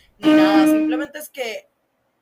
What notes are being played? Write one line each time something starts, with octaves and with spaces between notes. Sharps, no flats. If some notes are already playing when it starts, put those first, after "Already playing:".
D#4